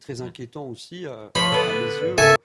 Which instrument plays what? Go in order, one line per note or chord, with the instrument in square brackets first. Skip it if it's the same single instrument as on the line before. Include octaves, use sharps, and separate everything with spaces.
[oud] F3 C5 C#5 [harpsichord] B5
[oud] D3 B3
[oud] C#3 [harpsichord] A4 E5 G#5